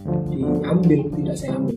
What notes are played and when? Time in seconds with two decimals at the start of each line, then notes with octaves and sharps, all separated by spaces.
0.05 D2 D3 F3
0.41 D2 D3 F3
0.77 D2 D3 F3
1.13 D2 D3 F3
1.48 C#3 E3 G3 C4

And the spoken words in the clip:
diambil tidak saya ambil.